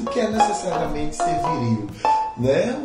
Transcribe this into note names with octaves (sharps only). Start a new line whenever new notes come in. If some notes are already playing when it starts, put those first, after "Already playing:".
C#5
F4 G#5
A#3 D#4 F#5
F4
B3 B5
A5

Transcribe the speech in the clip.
O que é necessariamente ser viril? Né?